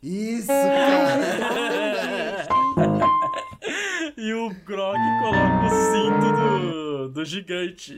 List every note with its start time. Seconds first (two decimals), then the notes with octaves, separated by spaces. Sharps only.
0.49 C#4
2.50 C6
2.77 G#1
3.02 C6
4.95 A#2 A5
5.31 B1 F#2 G3 C4 D#4 A6
5.71 A4
6.05 D3 D#3 G#3 A#4
6.39 D3 A#3 C#5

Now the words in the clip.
Isso, cara! E o Grok coloca o cinto do, do gigante.